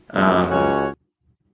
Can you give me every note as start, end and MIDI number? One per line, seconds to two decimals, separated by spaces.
0.15 0.38 29
0.51 0.88 37
0.51 0.88 61
0.51 0.88 66
0.51 0.88 73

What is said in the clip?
Um,